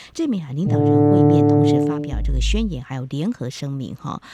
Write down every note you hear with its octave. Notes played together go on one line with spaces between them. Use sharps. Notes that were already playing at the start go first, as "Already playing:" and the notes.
A2 D3
G#1